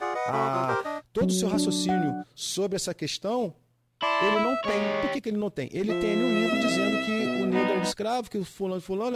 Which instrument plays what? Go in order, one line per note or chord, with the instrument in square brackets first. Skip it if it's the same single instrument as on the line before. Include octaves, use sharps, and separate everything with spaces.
[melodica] F4 G#4 D5 F#5
B4 D#5 F#5
A3 F#4 A4 B5
F#3 F4 D#6
G4 A#4 C5
D4 D#5
[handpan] F#3
D4
F#5
[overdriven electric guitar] E4 [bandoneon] D5 A5 C6
[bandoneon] E5
[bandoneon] G#3 [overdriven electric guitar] G4 C#5
[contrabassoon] F3 [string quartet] E5
[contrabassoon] C2
B2
[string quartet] G3 B3 D#4